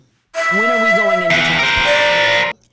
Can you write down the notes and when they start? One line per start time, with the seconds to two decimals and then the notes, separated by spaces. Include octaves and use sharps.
0.36 E5
1.31 E2 E3
1.59 A#4 C5
1.85 D5